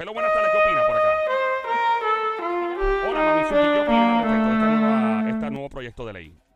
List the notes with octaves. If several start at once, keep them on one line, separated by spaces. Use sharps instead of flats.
D#5
D#5
C5
A#4
A4
F4
G4
D#4
D4
A#3
A3